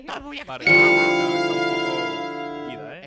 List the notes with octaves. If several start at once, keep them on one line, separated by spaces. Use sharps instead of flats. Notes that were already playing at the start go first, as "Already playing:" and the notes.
D3 F3 G3 E4 E5 F5 C#7